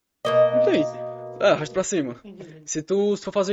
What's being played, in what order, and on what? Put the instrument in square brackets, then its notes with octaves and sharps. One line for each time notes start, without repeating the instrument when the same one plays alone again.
[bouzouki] B2 A#3 D#5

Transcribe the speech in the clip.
Não tem. É, arrasta pra cima. Se tu se for fazer.